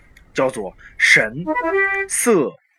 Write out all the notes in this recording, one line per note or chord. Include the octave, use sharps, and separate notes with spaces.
D#4
B4
E4
G4